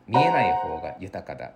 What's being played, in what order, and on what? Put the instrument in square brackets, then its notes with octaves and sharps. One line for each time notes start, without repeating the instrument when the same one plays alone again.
[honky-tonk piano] C5 F#5 A#5